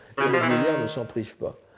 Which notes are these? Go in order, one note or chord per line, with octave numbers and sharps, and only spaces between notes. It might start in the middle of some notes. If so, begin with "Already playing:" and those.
C#3
B2
F3
E3
D#3